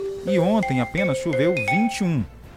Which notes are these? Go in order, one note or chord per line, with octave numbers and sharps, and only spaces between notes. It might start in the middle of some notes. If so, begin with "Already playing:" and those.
Already playing: G4
C5
G5 C7
C5 C#7
C5 C7
D#7
G5 C#7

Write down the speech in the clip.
e ontem apenas choveu 21.